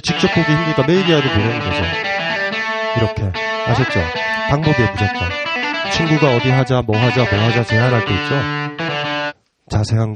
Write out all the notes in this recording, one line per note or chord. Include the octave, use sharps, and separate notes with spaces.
D3
E3
G3
A3
D3
E3
D3
E3
B2
D3
D3
D3
E3
A3
G3
E3
A3
G3
A3
A3
E4
D4
B3
A3
G3
B3
B3
D4
E4
B3
D4
E4
G3
A3
A3
B3
E4
D4
B3
B3
D4
B3
A3
G3
D3
E3
G3
D4
B3
G3
D3
E3
D3
D3